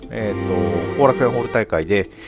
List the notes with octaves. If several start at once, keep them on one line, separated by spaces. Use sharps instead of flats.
G2 F3 C4 G4 A#4